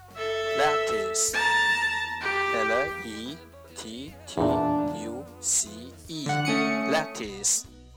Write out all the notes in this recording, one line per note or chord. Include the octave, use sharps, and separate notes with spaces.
A4 E5
A5 A#5
G4
E2 A#2 D4
D3 F#5
A3 C#4 D#6 C#7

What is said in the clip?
lettuce, l e t t u c e, lettuce，